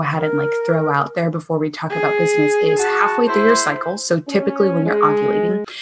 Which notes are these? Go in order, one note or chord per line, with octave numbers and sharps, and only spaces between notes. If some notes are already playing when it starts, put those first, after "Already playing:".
A#4
G#4
F#4 A5
E4 C5
C#4
G#3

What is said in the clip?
ahead and like throw out there before we talk about business is halfway through your cycle. So typically when you're ovulating,